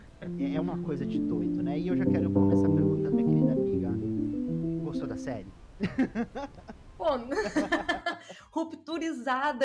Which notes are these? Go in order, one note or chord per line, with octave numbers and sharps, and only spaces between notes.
F3
C#4
F3
F3
F3
A3
D4
F3
D4
F3
F3
C3
G2
G2
G2
G2
D#3
G3
G3
A#3
D#3
C4
G3
F#2
A2
A2
D4
B3
E3
E4
E4
C4